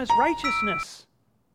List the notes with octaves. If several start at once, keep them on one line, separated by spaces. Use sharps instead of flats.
A#5
E6 B6 D7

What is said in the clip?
as righteousness.